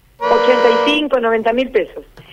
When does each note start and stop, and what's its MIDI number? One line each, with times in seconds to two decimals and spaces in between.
0.22 0.98 58
0.22 0.98 71
0.22 0.98 74